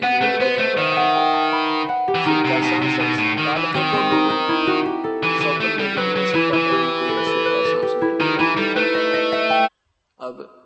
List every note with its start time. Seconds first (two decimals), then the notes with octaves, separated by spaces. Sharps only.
0.03 B3 F#5
0.21 A3 B4
0.40 B3 C5
0.58 A3 D#5
0.77 D#3 E5
0.92 E5 F#5
1.15 G5
1.33 A5
1.52 B5
1.89 F#5
2.08 G4
2.15 E3
2.26 D#3 D#4
2.45 C3
2.63 B2
2.82 C3
3.00 B2
3.18 A2
3.38 D#3
3.56 E3
3.74 D#3 C4
3.93 C4
4.12 D#4
4.30 D#4
4.48 E4
4.67 F#4
4.86 G4
5.04 A4
5.23 E3
5.41 E3
5.60 A3
5.79 G3
5.97 F#3 B4
6.16 F#3
6.34 E3 E4
6.52 E3 E4
6.72 G4
7.09 A4
7.17 B4
7.26 A4
7.45 B4
7.65 A4
7.82 G4
8.01 E4
8.20 D#3 D#4
8.39 E3 E4
8.57 G3 A4
8.76 A3 B4
8.94 D#5
9.13 D#5
9.32 E5
9.50 G5